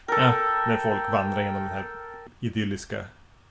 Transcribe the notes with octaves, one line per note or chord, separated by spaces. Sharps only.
A4 A#4 G5